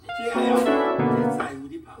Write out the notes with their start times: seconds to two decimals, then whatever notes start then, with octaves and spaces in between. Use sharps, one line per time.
0.09 F5
0.34 A#3 C4 F#4 B4
0.65 C#4 D4 E4 F#4 A4 E5
0.98 B2 D3 A#3 B3